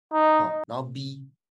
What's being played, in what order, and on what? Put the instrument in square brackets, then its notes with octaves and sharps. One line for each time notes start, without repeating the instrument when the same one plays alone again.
[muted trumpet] D#4